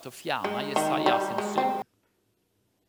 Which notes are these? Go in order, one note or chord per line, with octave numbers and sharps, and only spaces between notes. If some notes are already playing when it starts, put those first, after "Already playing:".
G#3
D#3
G3
G#3
C4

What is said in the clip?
til å fjerne Jesaja sin synd,